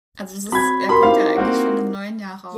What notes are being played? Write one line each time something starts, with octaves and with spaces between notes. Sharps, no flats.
C4 F#4 B5 G#6
F#4 G4 A#4 B5 C6
D#4 E4 C5 F5
A#3 C4 F#4